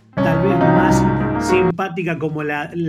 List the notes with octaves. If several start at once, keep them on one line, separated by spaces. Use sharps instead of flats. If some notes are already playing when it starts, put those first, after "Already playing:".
C2 C#4
C2
F#3 F4
C3 D#4
C2
C2
G#2
G#2
A#3
F#3 F#4